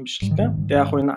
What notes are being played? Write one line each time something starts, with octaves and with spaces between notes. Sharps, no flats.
G#2 G3
D#3
G#2 D3
D#3
G#2
G#2